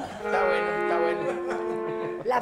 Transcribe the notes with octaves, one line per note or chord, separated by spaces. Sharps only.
G#3 A#4
F4
A3